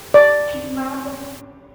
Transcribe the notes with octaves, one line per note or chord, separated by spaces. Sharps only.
D5